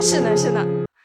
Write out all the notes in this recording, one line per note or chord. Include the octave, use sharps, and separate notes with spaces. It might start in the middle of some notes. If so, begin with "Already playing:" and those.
Already playing: F3 G#4
G#4
C#3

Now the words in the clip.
是的，是的。